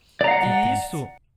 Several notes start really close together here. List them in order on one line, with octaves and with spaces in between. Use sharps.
D5 A#5 F5 F#5